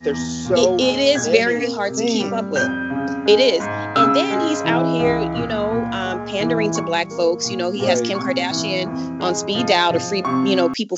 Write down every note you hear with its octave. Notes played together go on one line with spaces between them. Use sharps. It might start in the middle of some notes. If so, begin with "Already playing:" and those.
Already playing: E2 A#6
E2
A#2
G#3
A#2 G#6
A#3
C3
G3
F2 G6
C#3
G#3
G#2
C#3 E6
G#3
E3
C#2
A#2
A#2
G#3
E3
G3 C#6
A#3
A#2
A#2
C3 C#6
E3
F2
G#3
F3
F3
C3 C#6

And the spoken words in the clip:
There's so it, it is very hard things. to keep up with. It is. And then he's out here, you know, um, pandering to black folks. You know, he right. has Kim Kardashian on speed dial to free, you know, people